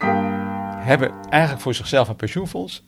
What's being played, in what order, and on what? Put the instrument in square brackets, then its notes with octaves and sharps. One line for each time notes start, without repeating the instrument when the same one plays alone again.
[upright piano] G2 A#3 G5 D#6 B6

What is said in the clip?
hebben eigenlijk voor zichzelf een pensioenfonds?